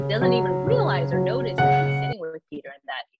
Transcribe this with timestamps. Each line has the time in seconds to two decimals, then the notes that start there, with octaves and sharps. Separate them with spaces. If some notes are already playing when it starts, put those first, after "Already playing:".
Already playing: C#3
0.21 F#3
0.67 C#3
1.13 F#3
1.58 C#3 F#5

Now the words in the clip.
Doesn't even realize or notice that he's sitting with Peter and that